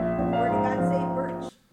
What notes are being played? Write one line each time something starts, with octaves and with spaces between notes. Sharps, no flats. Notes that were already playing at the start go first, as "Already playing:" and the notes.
Already playing: A#1 E5
A#1
F5
G#2
F3 F5